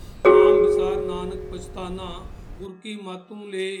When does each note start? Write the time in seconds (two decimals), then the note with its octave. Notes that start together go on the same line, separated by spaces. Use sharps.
0.25 F#4 G#4 C#5